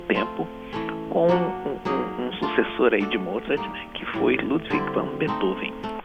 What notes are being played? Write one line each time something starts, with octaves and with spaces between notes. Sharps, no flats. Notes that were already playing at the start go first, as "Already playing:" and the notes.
Already playing: F3
A3 C4 F4
E3 A3 C#4
F#3 A#3 D4 F#4
F#3 A#3 D#4 G#4
A3 D4 F4
A3 D4 F#4 A4
G3 A#3 D#4
A2 E3 G3
D3 G3 C4 E4
A3 C4 D#4
A3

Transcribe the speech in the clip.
tempo com um, um- um sucessor aí de Mozart, né? Que foi Ludwig van Beethoven.